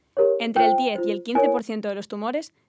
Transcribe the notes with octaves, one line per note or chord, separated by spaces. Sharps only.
G4 A#4 C#5
F4 C5 G5
F4 C5
E4 A#4 C#5 G#5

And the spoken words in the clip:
Entre el 10 y el 15% de los tumores